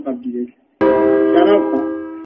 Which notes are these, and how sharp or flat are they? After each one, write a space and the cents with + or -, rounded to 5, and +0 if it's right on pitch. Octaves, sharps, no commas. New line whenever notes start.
E4 -35 G4 +25 C5 +0